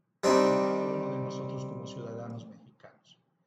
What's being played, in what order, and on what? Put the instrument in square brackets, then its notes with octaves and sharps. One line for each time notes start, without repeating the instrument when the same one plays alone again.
[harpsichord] G3 C4 D4 D#4